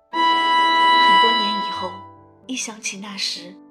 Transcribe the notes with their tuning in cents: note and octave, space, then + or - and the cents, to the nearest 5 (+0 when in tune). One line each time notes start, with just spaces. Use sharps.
E4 +0 B5 +0